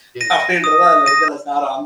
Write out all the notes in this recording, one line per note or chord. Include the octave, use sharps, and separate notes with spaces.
A#6 D#7
D#6
A#6 D#7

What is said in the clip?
இருக்கு. அப்படின்றத அதுல இருக்கிற சாரம்.